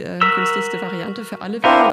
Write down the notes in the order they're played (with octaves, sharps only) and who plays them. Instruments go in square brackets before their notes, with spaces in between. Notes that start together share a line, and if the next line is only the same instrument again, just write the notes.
[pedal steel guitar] F#4 A#4 E6 [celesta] B6
[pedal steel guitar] B3 A#4 [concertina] D4 E4 C5 [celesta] F5 G5 C6